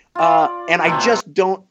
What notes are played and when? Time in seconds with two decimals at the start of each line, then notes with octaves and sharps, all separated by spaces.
0.15 F4 D5
0.85 B2 F#3 A3 C4